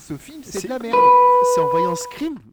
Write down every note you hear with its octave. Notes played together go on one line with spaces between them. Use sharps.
B4